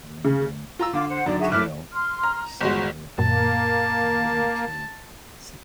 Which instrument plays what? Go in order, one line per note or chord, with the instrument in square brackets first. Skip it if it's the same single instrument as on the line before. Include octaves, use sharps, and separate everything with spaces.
[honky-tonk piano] C#3
[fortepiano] F4 A#5 E6
[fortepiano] D3 [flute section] F4 D6
[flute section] C5 F#5
[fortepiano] F#2 D3 D#3 [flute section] D5
[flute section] F#4 G#4 E5
[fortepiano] A3 E4 F#6 [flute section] E5 D6 F6
[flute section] C6 F6
[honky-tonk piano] A#5
[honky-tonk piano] G1 G#3 F#4 [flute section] C5
[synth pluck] F#2 A#2 [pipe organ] A#3 [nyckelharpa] A5